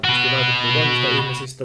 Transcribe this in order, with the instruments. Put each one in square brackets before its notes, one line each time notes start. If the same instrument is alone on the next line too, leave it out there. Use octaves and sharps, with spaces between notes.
[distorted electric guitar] F#4 B4